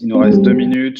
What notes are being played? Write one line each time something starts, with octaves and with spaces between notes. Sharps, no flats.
C4
G#3
G3